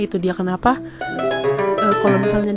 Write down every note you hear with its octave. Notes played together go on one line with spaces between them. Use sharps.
F#5
E5
G#5
C#3
G3
E5
A4
C3
G#3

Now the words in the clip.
itu dia kenapa uh, kalau misalnya